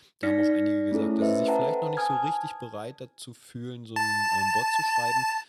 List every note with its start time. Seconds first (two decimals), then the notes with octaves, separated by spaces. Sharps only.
0.23 D#4 D5 F6 A#6 B6 C#7
0.91 A3 C#4 E4 G#4 A4
1.20 A4 B4 C5 D#5 E5
1.48 B4 C5 F#5 G5 A5 A#5
1.97 G#5 A5 D#6 F6 G#6
3.96 A5